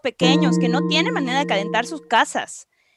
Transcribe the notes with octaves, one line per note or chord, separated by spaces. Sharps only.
F3 D#4 E4 A#4 C6 A#6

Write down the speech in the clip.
pequeños que no tienen manera de calentar sus casas.